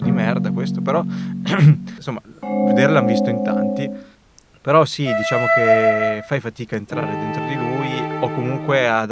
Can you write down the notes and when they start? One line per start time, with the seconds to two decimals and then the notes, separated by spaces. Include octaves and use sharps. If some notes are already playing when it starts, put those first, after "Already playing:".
0.02 C#3 F#3 A#3
2.43 G#3 C4 D4 C5 C#5 F#5
5.06 E5
6.91 D#3 G4 A4